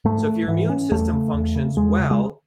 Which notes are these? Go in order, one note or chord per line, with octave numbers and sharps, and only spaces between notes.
G#2 A3
G#2 E3
C#4
E2 A3
C#3
E2
C#3
E2 G#3
C#3
G#3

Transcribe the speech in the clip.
So if your immune system functions well,